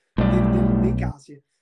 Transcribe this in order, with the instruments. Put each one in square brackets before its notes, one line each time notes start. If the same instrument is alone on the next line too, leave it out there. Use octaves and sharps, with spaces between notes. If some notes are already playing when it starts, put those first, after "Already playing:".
[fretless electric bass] B1 [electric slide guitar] A2 G3 D5